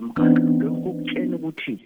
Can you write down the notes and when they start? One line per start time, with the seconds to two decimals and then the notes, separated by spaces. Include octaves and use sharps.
0.17 E3 B3 C4 D4 D#4